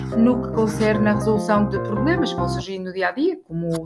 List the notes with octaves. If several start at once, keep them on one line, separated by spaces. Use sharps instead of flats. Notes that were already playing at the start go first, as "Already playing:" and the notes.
Already playing: C2
C3 D#5
C2
D#3
C2
A#2 C5
C2 C5
D#5
F3
C5
C2
A#2 C5
C2 C5
F3 G4
C2 F4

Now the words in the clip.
no que concerne a resolução de problemas que vão surgir no dia a dia, como